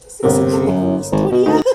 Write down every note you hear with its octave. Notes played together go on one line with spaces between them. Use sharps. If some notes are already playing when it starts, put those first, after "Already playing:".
G1 C3 A#3 A#4
F#2
G#1
B2
D2 D#4 F#4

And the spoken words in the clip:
excitando con mi historia?